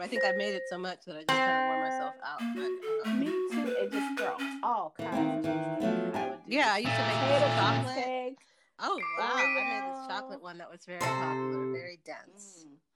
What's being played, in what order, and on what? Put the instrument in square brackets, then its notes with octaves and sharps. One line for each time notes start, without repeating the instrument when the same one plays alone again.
[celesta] C5 A#6
[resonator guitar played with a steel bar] C4
[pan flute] A#3
F#4
A4
A3
F#4
A#3
B4
C#4
B4
C#4
[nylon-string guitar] E3 A#3
D#3 E3 A#3 C4
D#3 E3
F3 F#3 A3 B3
D4 G4 G#5
[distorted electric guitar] A#2 A3
[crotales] D6 C7 D7
B6 C7 D7 D#7
[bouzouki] C3 E3 A4 C5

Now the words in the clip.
I think I made it so much that I just kind of wore myself out. But um, Me too, and just girl, all kinds of cheesecake. I would do. Yeah, I used to make this chocolate cheesecake. oh wow, I made this chocolate one that was very popular, very dense.